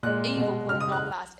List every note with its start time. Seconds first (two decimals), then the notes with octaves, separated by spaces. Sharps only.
0.03 A#2 G#3 F#6
0.37 B2 G#3
0.69 C#3 G#3 F6
0.80 D#6
0.92 F#6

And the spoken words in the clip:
evil will not last.